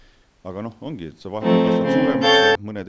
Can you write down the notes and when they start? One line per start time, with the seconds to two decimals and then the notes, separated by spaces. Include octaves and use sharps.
1.42 F3 F#3 A3 C4 D#4
1.81 C#3 C4
2.21 A4 C#5 F5 G5 G6 A6